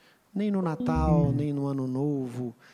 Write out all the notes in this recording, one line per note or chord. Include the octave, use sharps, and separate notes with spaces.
B4
B3
C#2
E3
B2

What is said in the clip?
Nem no Natal, nem no Ano Novo,